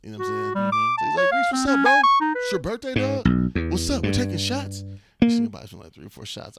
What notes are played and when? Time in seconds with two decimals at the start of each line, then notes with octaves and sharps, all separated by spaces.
0.19 F#4
0.55 G3
0.72 D6
0.98 A5
1.17 C#5
1.32 F5
1.53 C4
1.67 C#4
1.86 G#5
2.03 C#6
2.21 D#4
2.35 B4
2.96 G#2
3.25 B1
3.55 E2
4.03 G2
5.22 A#3